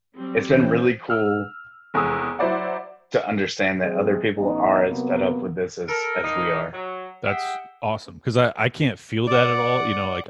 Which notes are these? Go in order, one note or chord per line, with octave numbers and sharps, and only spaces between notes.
F#3 G3 C4
E3 C#4 C5
E6 F6
F1 E2 G#3 D#6 E6
F#3 E4 C5 D5 F#5
F#3 G#3 A3 C4 G#4
A1 B3 D#4
C3 F#3 A#3 B3
A4 A#4
G2 A#3 D#4
F#3
G4 G#4 E5 F#5 G5
D5 F#5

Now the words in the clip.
it's been really cool to understand that other people are as fed up with this as as we are that's awesome because i i can't feel that at all you know like